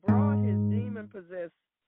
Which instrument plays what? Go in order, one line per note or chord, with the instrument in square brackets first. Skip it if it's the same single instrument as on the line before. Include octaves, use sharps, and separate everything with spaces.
[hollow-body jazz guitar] G#2